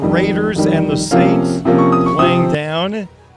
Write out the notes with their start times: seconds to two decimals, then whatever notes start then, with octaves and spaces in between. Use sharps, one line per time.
0.02 F2 D#3 G3
0.56 F2 D#3 G3
1.11 C3 F3 A#3 C#4 F5
1.65 C3 F3 A#3 C#4
1.78 C#6
1.92 D#6
2.06 C#6
2.19 C3 F3 C4 D#6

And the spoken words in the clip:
Raiders and the Saints playing down